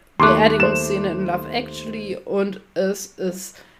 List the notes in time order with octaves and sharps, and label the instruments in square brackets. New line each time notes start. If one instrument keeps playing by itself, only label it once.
[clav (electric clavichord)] D#2 A3 [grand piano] C6 D6 F#6
[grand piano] C5 E7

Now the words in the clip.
Beerdigungsszene in Love Actually und es ist